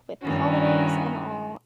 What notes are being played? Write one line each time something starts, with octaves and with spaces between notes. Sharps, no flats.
G2 D#3 E3 C#4 F#4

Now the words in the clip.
with the holidays and all.